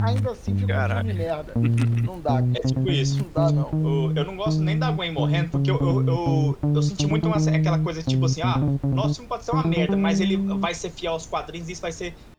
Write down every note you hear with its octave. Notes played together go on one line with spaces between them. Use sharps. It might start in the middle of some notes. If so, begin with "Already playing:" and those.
Already playing: G#2
G2
A#2
B2
C3
C3
C#3
D3
D#3
D#3
D3
C#3
C#3
C3
C#3
D3
D3
D#3
E3
D#3
C3
B2
C3
D3
C#3
C#3
C3
D3
D#3
E3
F3
G3